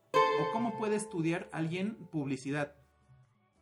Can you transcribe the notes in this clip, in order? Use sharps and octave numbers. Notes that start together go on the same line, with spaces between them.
A4 C5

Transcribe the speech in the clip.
o cómo puede estudiar alguien publicidad?